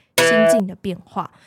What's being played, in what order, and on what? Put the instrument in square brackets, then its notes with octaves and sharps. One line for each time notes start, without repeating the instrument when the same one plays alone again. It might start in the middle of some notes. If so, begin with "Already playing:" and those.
[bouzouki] E3